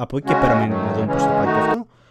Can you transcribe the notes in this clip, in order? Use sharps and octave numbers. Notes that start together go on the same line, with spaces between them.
C#3 G#3 C#4 F#4
F#2 D#3 F#3 A3
C#3 E3 G#3 C#4
D#3 A3 D#4 F#4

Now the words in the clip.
Από εκεί και πέρα να δούμε πώ θα πάει και αυτό.